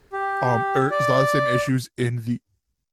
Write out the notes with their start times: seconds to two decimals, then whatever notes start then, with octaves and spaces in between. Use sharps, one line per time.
0.13 G4
0.91 D5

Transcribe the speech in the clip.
um or a lot of the same issues in the